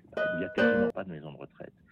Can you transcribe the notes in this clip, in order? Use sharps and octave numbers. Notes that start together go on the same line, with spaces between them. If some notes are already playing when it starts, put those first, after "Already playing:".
B4 D#5
A#3 B4 C5 D5